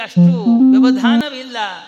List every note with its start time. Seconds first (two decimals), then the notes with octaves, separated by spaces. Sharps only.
0.16 F3
0.46 A#3
0.60 C4
1.03 A#3